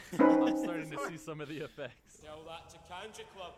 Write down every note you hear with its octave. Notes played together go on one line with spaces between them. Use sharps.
C4 C#4 D#4 B4